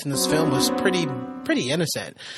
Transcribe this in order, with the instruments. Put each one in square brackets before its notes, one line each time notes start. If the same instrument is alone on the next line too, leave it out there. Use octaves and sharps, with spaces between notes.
[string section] F#3 B3 F#4 [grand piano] C4
[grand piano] D4
D4
C4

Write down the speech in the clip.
in this film was pretty pretty innocent.